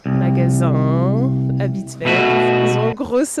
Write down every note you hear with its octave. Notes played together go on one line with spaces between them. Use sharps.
C2
B2 A3 F#4